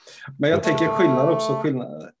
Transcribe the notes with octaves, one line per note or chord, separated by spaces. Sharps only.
A3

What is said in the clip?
Men jag tänker skillnad också. Skillnad.